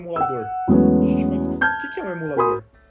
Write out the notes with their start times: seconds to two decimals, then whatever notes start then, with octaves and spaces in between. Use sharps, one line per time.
0.16 F#5 E6
0.68 E2 F#3 G#3 A3 B3 C#4
1.61 A5 F6 G6 G#6
2.36 F#4 A#4 G#5 B5 C6 D#6